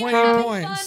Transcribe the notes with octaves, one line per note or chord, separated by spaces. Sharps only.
A#3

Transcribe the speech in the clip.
20 having points.